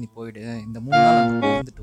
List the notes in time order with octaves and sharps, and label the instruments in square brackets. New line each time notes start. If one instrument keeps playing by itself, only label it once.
[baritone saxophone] A#2 [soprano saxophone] F5
[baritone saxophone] G#2 [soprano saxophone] C#4